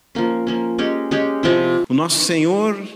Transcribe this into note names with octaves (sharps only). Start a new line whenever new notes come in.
F3 A#3 C#4
F3 A#3 C#4
G#3 C#4 G4 C#5
G#3 C#4 G4 C#5
C3 F3 C4 E4